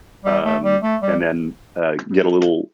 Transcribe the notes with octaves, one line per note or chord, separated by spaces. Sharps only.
G3
A3
G3
A3
G3